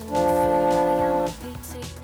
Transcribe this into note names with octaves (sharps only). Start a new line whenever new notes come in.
F3 D4